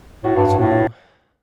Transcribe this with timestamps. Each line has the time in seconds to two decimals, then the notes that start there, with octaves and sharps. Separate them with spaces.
0.24 A2 F#4
0.36 G2
0.47 G2
0.59 A2